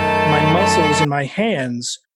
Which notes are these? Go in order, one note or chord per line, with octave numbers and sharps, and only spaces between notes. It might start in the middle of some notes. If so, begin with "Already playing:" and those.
Already playing: F#2 D#3 A3 A4
A4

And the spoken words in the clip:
my muscles in my hands